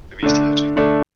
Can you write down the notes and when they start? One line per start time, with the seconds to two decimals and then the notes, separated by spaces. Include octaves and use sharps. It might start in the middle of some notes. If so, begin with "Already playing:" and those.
0.23 D3 A3 D4
0.76 D3 A3 D4